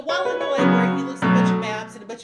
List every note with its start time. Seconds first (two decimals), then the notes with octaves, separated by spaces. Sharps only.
0.09 C#5
0.25 B4
0.41 C#5
0.58 C#3 F#3 B3
1.22 B2 F#3 A3